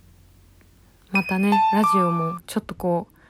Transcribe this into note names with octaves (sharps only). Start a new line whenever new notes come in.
D#7
A5
D6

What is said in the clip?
またねラジオもちょっとこう